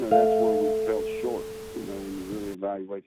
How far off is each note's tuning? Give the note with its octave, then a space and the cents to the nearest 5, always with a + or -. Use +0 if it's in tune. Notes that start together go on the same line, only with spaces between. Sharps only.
A3 -5 F5 +0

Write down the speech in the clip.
know that's where we fell short. You know, when you really evaluate